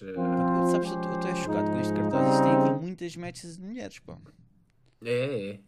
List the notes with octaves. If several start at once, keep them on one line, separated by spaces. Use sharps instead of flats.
F3 C4 F4 C5
F3 G#3 C#4 G4 C5
G#2 F3 G#3 D#4
C#3 G3 C4 D#4